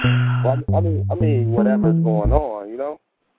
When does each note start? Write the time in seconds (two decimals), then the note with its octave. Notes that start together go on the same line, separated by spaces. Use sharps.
0.04 B2
0.68 G2
1.21 A2
1.58 G#3
1.84 E3
2.25 A#1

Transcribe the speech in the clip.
well, I mean I mean whatever's going on, you know?